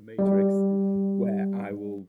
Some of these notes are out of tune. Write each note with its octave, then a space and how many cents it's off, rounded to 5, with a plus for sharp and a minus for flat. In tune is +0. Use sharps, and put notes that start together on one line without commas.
G3 +0